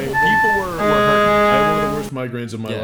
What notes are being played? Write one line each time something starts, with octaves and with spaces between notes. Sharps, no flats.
A5
G#3 G#4